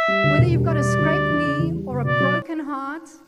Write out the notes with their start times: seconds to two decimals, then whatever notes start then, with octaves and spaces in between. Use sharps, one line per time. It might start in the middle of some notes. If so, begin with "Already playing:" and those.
Already playing: E5
0.08 G3
0.23 D2
0.38 E1
0.54 G3
0.69 E1 D5
0.84 G3
0.99 D2
1.14 G3
1.30 E2
1.44 C#3
1.59 E2
1.75 G3
1.90 F#1
2.05 B2 D5
2.20 F#3